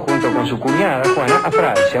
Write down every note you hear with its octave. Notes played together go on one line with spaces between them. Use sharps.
E4
E4
D4
E4
F#4
G#4
A4
C#5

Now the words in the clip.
junto con su cuñada, Juana, a Francia,